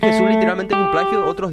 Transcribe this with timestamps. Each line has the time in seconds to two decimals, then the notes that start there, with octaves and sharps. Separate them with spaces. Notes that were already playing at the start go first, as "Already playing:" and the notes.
0.03 A3
0.73 G4